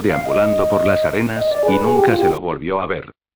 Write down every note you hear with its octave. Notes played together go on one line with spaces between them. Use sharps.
F5
D#5
D#5
D5
G#4
B4
G#4
G4
F4
G4